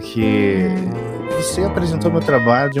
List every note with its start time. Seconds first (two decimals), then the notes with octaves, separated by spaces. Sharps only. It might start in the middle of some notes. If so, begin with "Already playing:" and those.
0.18 C4
0.53 F#3
0.87 A#2
1.23 C5
1.55 D#2
1.93 G#2
2.30 D#5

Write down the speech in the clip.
que você apresentou meu trabalho de